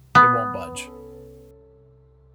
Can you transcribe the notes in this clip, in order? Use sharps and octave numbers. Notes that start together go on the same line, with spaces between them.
B3